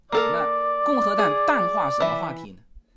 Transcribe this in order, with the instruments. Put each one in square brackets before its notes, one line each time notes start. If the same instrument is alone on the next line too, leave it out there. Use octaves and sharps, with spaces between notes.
[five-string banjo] A#3 A4 A#4 [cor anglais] D5
[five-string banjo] G#4
E3 E5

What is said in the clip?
好，那共和党淡化什么话题呢？